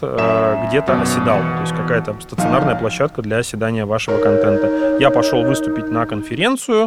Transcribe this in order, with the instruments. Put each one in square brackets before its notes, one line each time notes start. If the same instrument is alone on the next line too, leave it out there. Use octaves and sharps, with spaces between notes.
[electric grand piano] F#2 E7 [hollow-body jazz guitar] E5
[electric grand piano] G#1 B2 [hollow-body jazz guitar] F#2
[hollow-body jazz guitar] E3 F#5
[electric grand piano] B1 F5 [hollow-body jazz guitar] F3 D#4
[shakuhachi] D#4 [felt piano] A#4 [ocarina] C#5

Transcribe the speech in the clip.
э, где-то оседал, то есть какая-то стационарная площадка для оседания вашего контента. Я пошел выступить на конференцию,